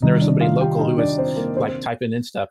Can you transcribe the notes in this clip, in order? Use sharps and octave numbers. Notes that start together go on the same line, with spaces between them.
C3 D#3 G3 D#4 D#5
D4 D5
F4 F5
G4 G5
D#4 D#5
D4 D5
C4 C5
A#3 A#4
C4 C5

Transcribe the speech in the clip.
And there was somebody local who was like typing in stuff.